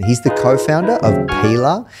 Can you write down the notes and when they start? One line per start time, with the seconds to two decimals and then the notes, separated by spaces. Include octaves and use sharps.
0.03 F5
0.26 D#4 F4 G#4 B4
0.82 D#4 E4 B4
1.02 D#2 C#3 F#3 C4 E5
1.28 G2 F#4 G#5 C#6 F6 G#6
1.44 D5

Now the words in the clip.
He's the co founder of Pela,